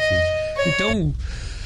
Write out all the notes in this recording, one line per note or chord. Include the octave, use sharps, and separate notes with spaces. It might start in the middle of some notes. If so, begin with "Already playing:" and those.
Already playing: D#5
C#5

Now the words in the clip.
Sim. Então,